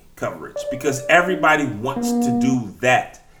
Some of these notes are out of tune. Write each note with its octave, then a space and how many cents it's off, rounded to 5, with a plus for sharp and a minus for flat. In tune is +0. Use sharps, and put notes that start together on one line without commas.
D5 -15
D#4 -40
A#3 +40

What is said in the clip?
coverage because everybody wants to do that